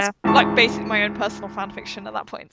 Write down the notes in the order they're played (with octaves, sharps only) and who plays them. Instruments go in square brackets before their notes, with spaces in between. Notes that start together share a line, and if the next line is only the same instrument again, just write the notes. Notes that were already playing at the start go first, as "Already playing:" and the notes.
[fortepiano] G#1 C#2 E3 G#3 A5 C#6